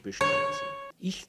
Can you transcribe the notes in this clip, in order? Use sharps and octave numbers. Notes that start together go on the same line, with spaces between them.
C#5